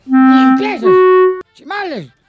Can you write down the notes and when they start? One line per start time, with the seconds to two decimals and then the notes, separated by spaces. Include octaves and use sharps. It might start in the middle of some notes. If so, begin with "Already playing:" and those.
0.09 C4
0.83 F#4